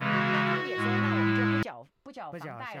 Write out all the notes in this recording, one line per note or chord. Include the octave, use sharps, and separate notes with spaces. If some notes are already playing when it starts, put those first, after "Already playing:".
Already playing: C#3 E3 G#3
F#4
A2 G#3
E4